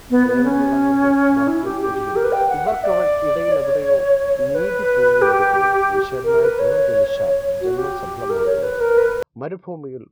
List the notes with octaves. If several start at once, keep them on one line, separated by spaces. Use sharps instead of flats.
B3
B3
C#4
E4
G4
G4
G4
A#4
B4
G5
F#5
E5
D5
C#5
B4
G4
A#4
B4
C#5
C#5
F#4
G4
A#4
C#5
B4
A#4
B4